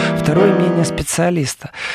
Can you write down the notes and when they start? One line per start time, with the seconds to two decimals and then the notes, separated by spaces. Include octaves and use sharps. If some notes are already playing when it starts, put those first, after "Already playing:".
Already playing: E3 G3 A#3 E4
0.36 E3 G3 B3 D#4